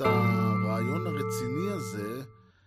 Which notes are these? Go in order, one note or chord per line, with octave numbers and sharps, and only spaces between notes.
A2 F#3 A4 D6 E6 C7